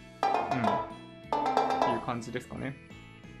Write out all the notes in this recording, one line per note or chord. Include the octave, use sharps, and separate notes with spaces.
G4
F4
F4
F4
E4
D4
C4
C4
C4
E4